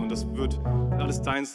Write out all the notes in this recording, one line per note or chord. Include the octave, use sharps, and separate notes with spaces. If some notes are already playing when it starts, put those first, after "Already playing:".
Already playing: F#3 A3
C#2
C#2
B2
F#3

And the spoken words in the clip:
und das wird alles deins